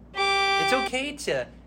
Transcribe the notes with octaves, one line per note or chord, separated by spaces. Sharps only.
G4 D6